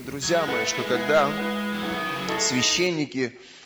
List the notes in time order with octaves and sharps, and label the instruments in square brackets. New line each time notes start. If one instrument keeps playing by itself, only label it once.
[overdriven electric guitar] F#3
G#3
[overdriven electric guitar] A3 [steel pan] E4 B4 F#5
[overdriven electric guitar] A3
G#3
[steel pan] E4 B4 F#5
E4 B4 F#5
[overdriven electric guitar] E3
[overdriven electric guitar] F#3 [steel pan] E4 B4 F#5
[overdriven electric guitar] D#3
C#3
F#3
[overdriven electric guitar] G#3 [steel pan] E4 A4 D#5 A5 C#6
[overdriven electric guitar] D#4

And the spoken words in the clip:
друзья мои, что когда священники